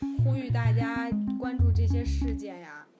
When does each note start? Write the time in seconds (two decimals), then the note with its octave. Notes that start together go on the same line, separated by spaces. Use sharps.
0.02 C#4
0.19 A#2
0.34 C#4
0.50 A#2
0.65 A#2
0.81 C#4
0.96 C4
1.12 G#3
1.28 C4
1.44 C4
1.59 F2
1.75 F2
1.90 C#4
2.06 C#2
2.22 C#4